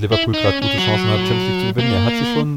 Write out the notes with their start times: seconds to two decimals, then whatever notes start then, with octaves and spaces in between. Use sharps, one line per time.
0.12 E4
0.34 D#4
0.45 C#4
0.62 C#4
0.78 F#3
1.79 A#3